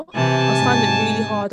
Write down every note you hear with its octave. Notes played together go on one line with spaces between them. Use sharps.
C3 E3 G#5 A5
G#2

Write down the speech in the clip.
I was finding it really hard.